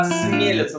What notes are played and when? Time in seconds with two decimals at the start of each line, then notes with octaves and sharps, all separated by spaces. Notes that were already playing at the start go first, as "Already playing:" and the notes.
Already playing: F3
0.11 E4
0.22 A2
0.32 D4 F4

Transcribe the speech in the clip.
осмелиться,